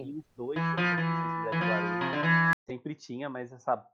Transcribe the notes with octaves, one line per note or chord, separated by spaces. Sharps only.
E3
F3
E3
E3
F3
C3
D3
E3